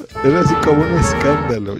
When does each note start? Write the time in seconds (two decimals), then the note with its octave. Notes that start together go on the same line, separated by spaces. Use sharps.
0.15 E1 A4
0.31 A4
0.47 E2 C#3 G3 A#3 A4
0.63 A#4
0.79 E1 A#4
0.95 A4
1.04 C#5
1.11 E2 C#3 G3 A#3 A#4
1.27 A4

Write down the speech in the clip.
Era así como un escándalo.